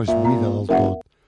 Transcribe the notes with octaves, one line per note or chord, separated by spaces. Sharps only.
A#2 E5
B3 A#5
F#1 A#4 E5 F#5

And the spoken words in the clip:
és buida del tot.